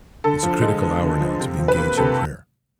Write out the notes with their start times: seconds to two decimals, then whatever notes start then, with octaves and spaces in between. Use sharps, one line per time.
0.24 D3 A4
0.43 F3
0.62 G#3
0.82 B3
1.01 D3
1.20 F3
1.40 C3
1.58 F3
1.68 B4
1.78 A#3
1.97 C3 A4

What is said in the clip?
it's a critical hour now to be engaged in prayer.